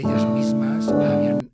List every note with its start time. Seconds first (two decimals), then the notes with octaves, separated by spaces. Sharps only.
0.02 A2 E3 A3 D4
0.88 D3 G#3 B3 D4